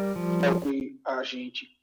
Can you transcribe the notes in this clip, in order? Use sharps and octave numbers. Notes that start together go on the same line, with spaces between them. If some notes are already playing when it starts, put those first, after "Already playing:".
Already playing: G3 A#4 D5
F3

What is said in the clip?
que é o que a gente